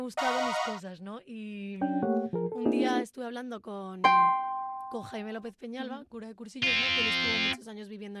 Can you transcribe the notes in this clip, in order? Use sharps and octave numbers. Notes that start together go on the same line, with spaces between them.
D#5 F5 F#5 A#5 B5 C#6
C#4 D4 G5
A3 A#3 G4 C#5 F#5
F3 G#4 A#4
A4
A#3 C4 D4 D#4 F4 G#4
G5 C6
C4 F4